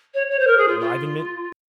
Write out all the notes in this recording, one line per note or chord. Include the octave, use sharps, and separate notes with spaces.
C#5
C#5
C5
A#4
G#4
F4
F4